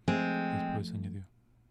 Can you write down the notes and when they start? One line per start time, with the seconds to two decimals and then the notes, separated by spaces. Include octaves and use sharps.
0.08 F3 G#3 A3 C4